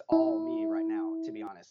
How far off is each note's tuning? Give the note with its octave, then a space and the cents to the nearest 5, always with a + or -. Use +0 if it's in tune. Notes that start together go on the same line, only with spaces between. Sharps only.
E4 -20